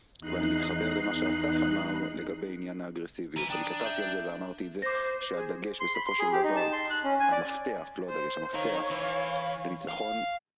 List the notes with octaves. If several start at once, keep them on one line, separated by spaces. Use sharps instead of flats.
E2 D#4 F#6 C7
E3 B4 A#5
D4 G5 A#5 D#6
E5 G6
C5 D6 A#6
G#4
C6
B5
C6
G#4
G4
D#4
A5
C6
F#6
C#4
G#5
D5
C5
D#4 A#4 C#5 F5
E3 B4
F5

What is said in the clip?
ואני מתחבר למה שאסף אמר לגבי עניין האגרסיביות. אני כתבתי על זה ואמרתי את זה, שהדגש בסופו של דבר, המפתח, לא הדגש, המפתח לניצחון